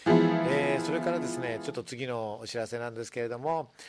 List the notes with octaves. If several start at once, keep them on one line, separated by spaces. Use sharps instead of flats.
E3 F3 G#3 B3 E4